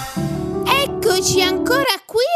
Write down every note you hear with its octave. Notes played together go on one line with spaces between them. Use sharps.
E1 D2 D3 F#3 E4
F#4
G4
A4
F#4
G4
F#4
D4
E4
C#3 E4